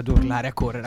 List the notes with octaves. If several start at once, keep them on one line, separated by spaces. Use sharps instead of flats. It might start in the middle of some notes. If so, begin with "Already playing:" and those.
D4
C4
D4